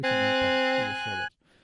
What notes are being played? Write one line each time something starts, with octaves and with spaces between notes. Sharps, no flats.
C4 G#5 F#6